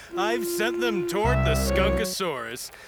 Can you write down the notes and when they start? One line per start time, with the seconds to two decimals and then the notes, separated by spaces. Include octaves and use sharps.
0.11 F4
1.24 C2 E5
1.69 F#3 C#5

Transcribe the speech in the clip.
I've sent them toward the Skunkosaurus.